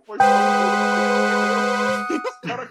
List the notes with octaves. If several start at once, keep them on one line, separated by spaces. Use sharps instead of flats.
G#3 B4 C5 F#5 G5 D#6